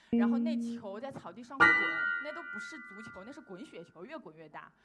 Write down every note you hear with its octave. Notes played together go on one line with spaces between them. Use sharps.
A#3
D6 F6 F#6 A#6 B6